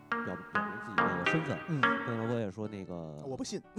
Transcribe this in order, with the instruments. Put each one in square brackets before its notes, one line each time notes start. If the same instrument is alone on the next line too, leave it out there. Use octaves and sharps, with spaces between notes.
[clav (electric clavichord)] A#3
G#3
F2 C#3 F3 A#3
D#4 G4
A#3 C#4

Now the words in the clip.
表表明自己这个身份，嗯，普涅罗婆也说那个我不信，